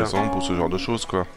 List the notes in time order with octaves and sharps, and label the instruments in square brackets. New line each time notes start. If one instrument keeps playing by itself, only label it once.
[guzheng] A#3 C#4 F4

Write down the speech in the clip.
exemple, ou ce genre de choses, quoi.